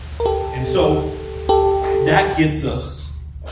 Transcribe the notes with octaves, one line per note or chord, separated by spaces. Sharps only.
A#4
G4 A4
G4 A4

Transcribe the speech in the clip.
And so that gets us